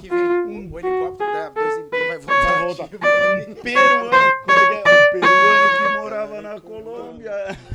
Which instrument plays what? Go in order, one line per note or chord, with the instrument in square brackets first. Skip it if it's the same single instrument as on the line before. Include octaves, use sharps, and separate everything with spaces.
[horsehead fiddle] F4
F#4
G#4
A4
B4
C#5
D5
C#5
C5
C#5
D5
C#5